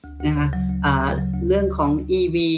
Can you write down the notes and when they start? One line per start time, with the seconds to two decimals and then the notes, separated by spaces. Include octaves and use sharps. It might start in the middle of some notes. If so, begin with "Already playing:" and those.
0.04 D2
0.20 D2
0.37 C#3
0.53 F#3
0.69 D2
0.85 D2
1.01 C#3
1.18 F#3
1.34 D2